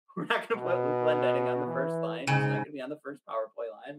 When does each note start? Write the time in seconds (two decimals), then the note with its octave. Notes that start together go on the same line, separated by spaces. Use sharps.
0.55 B2
1.67 E3
2.27 G#2 C#3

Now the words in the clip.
we're not going to put Luke Glendening on the first line. He's not going to be on the first power play line.